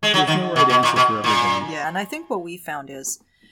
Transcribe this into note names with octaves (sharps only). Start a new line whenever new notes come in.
G#3
F#3
D#3
B2
B2
A#2
B2
A#2